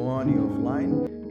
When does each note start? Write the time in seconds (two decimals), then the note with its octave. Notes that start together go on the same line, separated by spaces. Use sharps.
0.25 G#2 D#3 C#4
0.47 C#4
0.69 C#4
0.91 D#3 B3